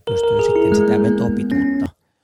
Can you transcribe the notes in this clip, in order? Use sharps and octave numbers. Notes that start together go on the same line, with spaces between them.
A#4
A#4
G#4
E4
G#3
A#3
B3
C#4